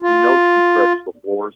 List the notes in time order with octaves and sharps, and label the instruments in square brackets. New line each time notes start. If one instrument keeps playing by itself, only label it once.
[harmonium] F4